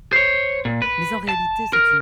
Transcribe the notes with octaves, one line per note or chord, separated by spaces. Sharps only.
C5 C#5
A#2
B4
A5
A#4